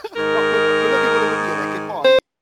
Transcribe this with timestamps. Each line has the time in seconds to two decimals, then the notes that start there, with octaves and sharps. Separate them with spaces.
0.16 G#2 D#3 A#4
2.04 C5